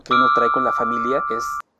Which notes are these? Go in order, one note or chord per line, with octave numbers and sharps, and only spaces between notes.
D6 E6 F6 D7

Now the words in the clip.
que uno trae con la familia es